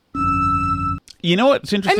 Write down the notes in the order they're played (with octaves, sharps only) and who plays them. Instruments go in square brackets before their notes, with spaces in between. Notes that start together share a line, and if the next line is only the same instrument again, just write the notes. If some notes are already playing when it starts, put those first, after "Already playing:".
[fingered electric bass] G1 F2 C#4 [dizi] E6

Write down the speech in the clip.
You know what's interesting?